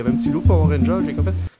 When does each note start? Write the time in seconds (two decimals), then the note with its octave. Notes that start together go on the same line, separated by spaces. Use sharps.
0.07 A#3
0.26 D4
0.45 F2
0.64 E3
0.82 A#3
1.00 D4
1.18 F2